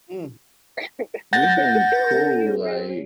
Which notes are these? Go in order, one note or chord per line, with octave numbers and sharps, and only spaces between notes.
F#5 G6 A6 A#6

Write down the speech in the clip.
Mm. We've been you cool. really?